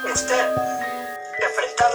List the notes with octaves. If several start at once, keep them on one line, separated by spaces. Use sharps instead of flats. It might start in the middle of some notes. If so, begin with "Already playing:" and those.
Already playing: C4
D#5
B3